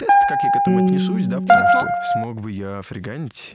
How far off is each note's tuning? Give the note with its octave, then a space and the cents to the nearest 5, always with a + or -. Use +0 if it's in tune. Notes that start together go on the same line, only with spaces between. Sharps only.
G5 +45
F#3 +10
F5 +10